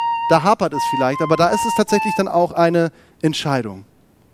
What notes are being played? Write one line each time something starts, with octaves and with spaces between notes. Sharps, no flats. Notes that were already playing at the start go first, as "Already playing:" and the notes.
Already playing: A#5
A#5
C6
A#5
A5